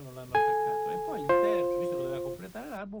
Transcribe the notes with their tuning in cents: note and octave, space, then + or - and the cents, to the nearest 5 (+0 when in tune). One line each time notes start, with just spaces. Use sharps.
A4 -15 G#5 +0
F4 +0 C5 +15